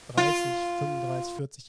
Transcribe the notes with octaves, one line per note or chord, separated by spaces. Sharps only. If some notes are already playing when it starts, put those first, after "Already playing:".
F4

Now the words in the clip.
30, 35, 40